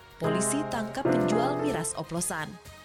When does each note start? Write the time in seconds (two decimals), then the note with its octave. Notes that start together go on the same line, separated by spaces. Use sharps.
0.24 C3 G#3 C4 G#4
1.05 C3 F3 B3 D4 F4
1.32 G#4
1.59 A4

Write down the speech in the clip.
Polisi tangkap penjual miras oplosan.